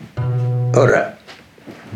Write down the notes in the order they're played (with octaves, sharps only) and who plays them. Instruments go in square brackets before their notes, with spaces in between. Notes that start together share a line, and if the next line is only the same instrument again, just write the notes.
[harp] B2